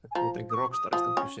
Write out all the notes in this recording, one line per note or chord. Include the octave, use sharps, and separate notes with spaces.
G#5
F3 A#5
D#6
C#6
D#6
F3 D#6
C#4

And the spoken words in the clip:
Kuitenkin Rockstarista on kyse.